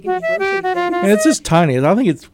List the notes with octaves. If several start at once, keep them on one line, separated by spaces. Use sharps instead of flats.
F#4
E5
G4
F#4
F4
F4
D#5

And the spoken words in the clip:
can just rotate things. and it's just tiny i think it's.